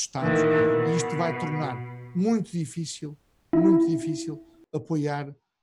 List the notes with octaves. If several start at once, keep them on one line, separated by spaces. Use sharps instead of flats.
A#2 D#3 E3
B2
E4